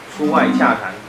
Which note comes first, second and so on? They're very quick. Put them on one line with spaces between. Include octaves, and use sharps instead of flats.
G3 F#3 D#4 B3 C4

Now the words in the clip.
出外洽谈，